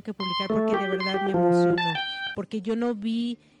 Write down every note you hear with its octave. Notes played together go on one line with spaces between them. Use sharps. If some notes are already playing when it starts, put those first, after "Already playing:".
C6
A3
G4
C6
G4
F3
A5
G5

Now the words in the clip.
que publicar porque de verdad me emocionó. Porque yo no vi,